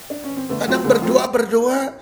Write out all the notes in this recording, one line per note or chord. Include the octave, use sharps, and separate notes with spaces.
D4
C#4
C4
D3 A3 B3
F#3 A3 C4 F4
D3 G#3 A#3
F#3 A3 C4 F4